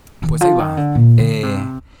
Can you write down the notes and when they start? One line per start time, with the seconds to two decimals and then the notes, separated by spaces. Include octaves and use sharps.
0.23 D#3
0.41 F3
0.59 D#3
0.77 D3
0.95 A#2
1.19 D3
1.43 C3